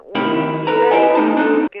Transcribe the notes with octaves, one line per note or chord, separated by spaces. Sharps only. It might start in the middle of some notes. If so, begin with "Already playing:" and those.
A2 C3 D#3 G4 A#4 B5
D#3 E4
A4 B4 A#5
E4 G4 C5 D5 D#5 G#5
A3 D#4 A5
D4 D#4 A4